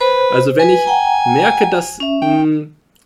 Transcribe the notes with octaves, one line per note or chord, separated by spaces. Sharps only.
B4 C5
B4 G#5
F#5 G5 A#5
C#4 E5
G5